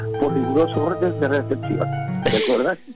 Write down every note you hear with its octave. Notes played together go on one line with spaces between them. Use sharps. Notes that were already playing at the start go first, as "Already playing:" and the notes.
Already playing: A2
G5
E3
G5
A2 D#5
E3
C#3 F5
F#5
F#3
G5